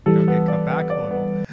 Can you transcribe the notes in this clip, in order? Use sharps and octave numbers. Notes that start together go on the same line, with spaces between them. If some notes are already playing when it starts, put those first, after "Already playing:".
E3 G3 A4
B3
D5
B3
D5
B3